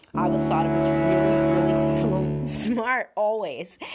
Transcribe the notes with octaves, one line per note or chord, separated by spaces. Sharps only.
D2 F#3 C#4 E4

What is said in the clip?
I was thought of as really, really smart always.